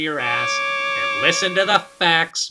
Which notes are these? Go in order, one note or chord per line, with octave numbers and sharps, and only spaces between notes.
C#5 D6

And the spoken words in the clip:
your ass and listen to the facts,